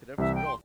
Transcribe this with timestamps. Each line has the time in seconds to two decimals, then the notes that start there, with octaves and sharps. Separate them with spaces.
0.18 C2 C3 E3 E5
0.35 G5
0.45 C6